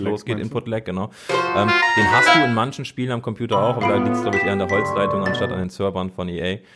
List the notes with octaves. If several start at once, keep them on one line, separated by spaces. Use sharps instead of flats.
F3 F#4 C5
F4
A#5
D#4 F#4 C5
B4
E4 F5 G#5
A#2 C#3 G5 B5 E6
A2 B3 F4 F5 B5 D7
G4 B6 E7
F#1 D2 G2 D5 C6 C#6 B6
B2 A6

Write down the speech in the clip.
losgeht, Input-Lag, genau. Ähm, den hast du in manchen Spielen am Computer auch, aber da liegt es, glaube ich, eher an der Holzleitung anstatt an den Servern von EA.